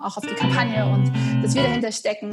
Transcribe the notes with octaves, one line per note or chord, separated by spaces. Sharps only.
D4 A#4
C3 D#3 F#3 C4 B4 A5
C#5
C3 B3
B1 C3 A3
D#2 F#4 A#4 E5 B5